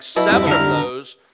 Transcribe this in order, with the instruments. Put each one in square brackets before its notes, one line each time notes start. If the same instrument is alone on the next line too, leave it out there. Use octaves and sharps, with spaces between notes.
[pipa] B2 [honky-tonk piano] F#3 [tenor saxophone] E4
[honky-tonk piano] F2 G#2 G3
[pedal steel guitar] D3 A#4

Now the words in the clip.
Seven of those